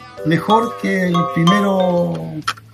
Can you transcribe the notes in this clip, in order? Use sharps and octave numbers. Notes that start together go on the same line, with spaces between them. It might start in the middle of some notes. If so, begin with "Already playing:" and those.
Already playing: D6
G4 B4 D5
B4 D5 F5 C#6 D#6
G4 B4 E5
C5 F5 C#6 D#6
G#4 C5 F5 C6 D6
C5 F5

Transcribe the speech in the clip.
mejor que el primero